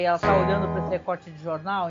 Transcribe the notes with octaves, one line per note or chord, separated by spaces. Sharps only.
E2 G#3